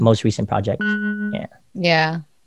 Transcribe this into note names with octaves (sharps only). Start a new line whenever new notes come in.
G#3 F#6